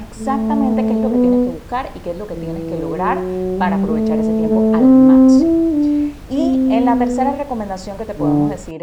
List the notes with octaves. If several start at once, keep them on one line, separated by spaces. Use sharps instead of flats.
A3
B3
E3
F#3
G3
A3
A3
C4
E4
D4
C4
B3
D3